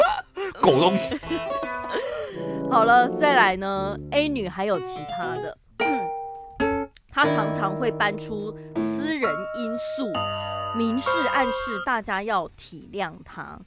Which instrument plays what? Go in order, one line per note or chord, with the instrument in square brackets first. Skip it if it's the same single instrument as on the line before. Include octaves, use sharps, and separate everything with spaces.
[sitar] C3 E3
E3 A3
G4 C#5
B3
[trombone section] C#3 E3 G3 G#3 C#4 B4
F3 F#3 A#3 D#4 F#4 A4
D2
[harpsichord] F#4
D3
F5
B2
G#4
[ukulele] A#4 G5
C#4 A4
[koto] D#3 E4 [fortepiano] D4
[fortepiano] A2
[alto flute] D#5 [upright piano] C#6 E6 F6
[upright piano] G2 [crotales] D#6 F7 F#7
[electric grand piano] C5 C#6 [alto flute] B5 [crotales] F6